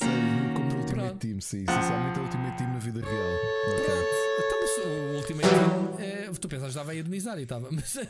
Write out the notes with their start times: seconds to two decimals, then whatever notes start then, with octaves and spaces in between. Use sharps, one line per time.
0.01 D#3 A#3 C#4 F#4
1.68 C#2 F3 F#5
3.04 A4 C#5
5.43 E3 F#3 G3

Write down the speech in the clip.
Sei, no, como no Ultimate Pronto. Team, sim. Essencialmente é o Ultimate Team na vida real. Okay. Pronto, então, mas o Ultimate Team, é, tu pensas estava a ironizar e estava, mas,